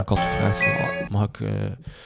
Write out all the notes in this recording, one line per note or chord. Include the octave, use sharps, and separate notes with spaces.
F2 A4 C#5 G5
C#5 B6 D#7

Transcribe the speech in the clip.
Ik had gevraagd van, ah, mag, ik, eh,